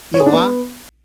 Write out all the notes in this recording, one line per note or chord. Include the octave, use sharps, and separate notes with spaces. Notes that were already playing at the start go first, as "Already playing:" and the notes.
C#5
G#4
D4
B3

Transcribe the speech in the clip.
有啊。